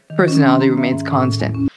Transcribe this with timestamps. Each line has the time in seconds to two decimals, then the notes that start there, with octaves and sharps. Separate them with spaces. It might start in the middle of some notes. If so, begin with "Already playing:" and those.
0.10 D#3
0.28 C#4
0.42 C6
0.61 A#5
0.78 E5
0.92 G#2
1.11 A2
1.40 E2
1.55 C#4